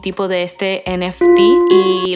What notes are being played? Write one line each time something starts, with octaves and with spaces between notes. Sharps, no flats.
F4
F#4